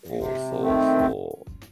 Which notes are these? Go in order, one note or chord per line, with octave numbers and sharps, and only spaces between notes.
C3
D#3 A3 C4